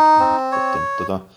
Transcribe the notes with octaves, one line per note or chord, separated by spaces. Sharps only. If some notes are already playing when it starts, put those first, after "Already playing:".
Already playing: D#4
C4
C#5